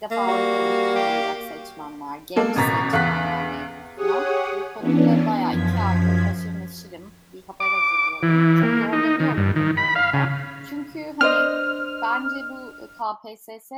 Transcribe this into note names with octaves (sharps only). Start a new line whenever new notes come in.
A#3
G3 F#4
G4
G#3 A#3 A4
A1 B2 A#5 A6 B6
E2 F5 F#6 B6
G4 G#4 C#5 F#5 D#6
E3 B3 C#4 D4
F#2 F3 G#6 B6
D6
E3
A#3
D#4
D#3
G2
D#3
B5
F5
C#3
D4 C5 D#5 F6